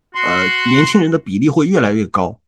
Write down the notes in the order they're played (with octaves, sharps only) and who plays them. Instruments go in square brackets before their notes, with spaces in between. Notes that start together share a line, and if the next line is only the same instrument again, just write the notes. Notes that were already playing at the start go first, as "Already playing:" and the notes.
[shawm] F#4 [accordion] C6